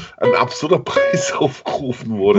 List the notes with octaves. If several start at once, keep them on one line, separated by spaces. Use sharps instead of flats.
B4
C#5